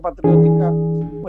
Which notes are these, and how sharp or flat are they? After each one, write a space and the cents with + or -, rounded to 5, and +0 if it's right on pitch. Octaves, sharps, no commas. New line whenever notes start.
E3 -25 D4 +0 G#4 +0